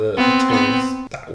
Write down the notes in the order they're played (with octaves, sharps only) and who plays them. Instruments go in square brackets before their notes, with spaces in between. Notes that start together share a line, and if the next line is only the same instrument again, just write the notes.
[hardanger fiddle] B3 [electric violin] C4
[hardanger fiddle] B3